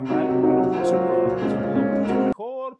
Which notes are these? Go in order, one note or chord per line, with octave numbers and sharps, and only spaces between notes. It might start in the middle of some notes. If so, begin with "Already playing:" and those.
Already playing: C3
F#3 A#3 D#4 F#4
C3
F#3 A#3 D#4 F#4
F#3
A#3 F4 C5
F#3
A#3 F4 C5
A#2
G#3 C#4
A#2
G#3 C#4
G#3
C4 F#4 A#4